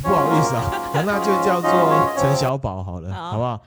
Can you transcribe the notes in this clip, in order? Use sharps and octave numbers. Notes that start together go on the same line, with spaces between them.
G#2 F#3 C#4 F4 C#5
A#3 A#4
G#2 F#3 C#4 F4
G#2 F#3 G#3 C#4 F4 G#4
F#4
F#4
G#2 F#3 C#4 D#4 F4 D#5
C#4 C#5
D#5
C3 F3 C4 C#4 C#5